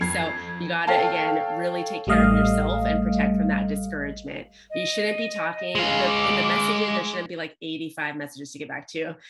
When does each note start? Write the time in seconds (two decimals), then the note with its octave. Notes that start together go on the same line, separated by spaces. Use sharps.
0.01 F2 G#6 C7
0.87 A4 C#5 F5 G5 A5
2.07 A1 G3 A3 D#5 F5
4.70 D#5
5.75 G#3 F5 G#5
6.05 D6